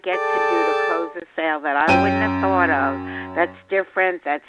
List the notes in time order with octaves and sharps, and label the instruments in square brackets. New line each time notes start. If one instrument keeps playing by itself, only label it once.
[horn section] G#4 A4 D5 G5 A5
[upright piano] F#2 C#4 G5 D#7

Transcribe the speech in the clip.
get to do to close a sale that I wouldn't have thought of that's different, that's